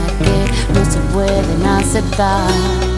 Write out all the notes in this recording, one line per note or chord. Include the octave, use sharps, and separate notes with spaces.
G2 B2 D#3
A#2
D2 B2 D3 D#3
E2 A2 D3
E1 F2 F3 C#4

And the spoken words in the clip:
que no se pueden aceptar.